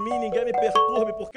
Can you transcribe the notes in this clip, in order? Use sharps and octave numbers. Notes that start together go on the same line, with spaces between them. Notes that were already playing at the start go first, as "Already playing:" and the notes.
Already playing: C#6
D5 F#5
B4
D5 F#5
A4 C#6
E5